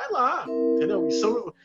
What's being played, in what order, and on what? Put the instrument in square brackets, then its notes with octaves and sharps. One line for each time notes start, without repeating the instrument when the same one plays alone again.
[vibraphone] C4 E4 A#4 E5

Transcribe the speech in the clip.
lá entendeu? E, são,